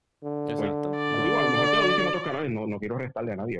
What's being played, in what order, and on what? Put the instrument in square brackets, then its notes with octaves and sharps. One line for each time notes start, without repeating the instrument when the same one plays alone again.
[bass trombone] D3
[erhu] D5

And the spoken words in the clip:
Pues, Exacto. Digo, a lo mejor te lo dicen otros canales, no, no quiero restarle a nadie,